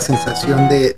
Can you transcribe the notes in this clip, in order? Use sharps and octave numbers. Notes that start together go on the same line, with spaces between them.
E2 G#5
F#5
C3 F3 F5
F#5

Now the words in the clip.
sensación de,